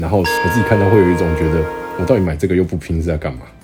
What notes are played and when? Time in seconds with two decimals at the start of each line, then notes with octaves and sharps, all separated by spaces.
0.25 F2 D#3 A#4 A#5 G#6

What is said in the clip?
然后我自己看到会有一种觉得，我到底买这个又不拼是在干嘛？